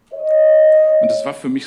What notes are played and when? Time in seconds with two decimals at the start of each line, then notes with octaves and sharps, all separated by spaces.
0.13 C#5 D#5